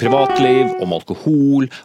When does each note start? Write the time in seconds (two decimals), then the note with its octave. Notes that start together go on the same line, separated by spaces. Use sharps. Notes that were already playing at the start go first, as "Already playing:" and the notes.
0.06 G4
0.18 G4
0.30 F#4
0.41 F#4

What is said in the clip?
privatliv, om alkohol